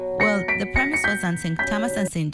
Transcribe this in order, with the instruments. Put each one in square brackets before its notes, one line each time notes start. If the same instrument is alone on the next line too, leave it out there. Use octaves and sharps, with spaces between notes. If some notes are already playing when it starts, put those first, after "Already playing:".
Already playing: [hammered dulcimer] B2 F#3 B3
[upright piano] A#6 C#7
B6 D7
A#6 C#7
C#7
G6 B6
[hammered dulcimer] B2 G3 A#3 C#4 [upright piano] G6 B6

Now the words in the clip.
Well, the premise was on St. Thomas and St.